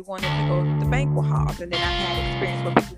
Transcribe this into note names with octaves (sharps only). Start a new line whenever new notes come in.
D2
C2 F4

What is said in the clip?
wanted to go to banquet halls and then i've had experience where people